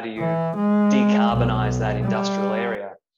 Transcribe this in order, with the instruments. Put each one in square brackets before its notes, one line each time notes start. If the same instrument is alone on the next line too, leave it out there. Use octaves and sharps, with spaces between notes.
[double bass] E3
G#3
B1
G3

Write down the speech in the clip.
do you decarbonize that industrial area.